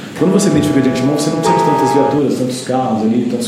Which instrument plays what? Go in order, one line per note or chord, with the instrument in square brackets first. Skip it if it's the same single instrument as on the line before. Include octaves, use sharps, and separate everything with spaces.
[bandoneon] E3
[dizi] G4 [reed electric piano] A4 A#5 D#6 [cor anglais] G#5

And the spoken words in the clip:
Quando você identifica de antemão, você não precisa de tantas viaturas, tantos carros ali, tantos